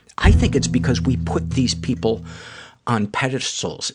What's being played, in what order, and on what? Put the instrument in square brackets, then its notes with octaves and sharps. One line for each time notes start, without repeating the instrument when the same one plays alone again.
[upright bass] E2 A#2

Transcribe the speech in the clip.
I think it's because we put these people on pedestals.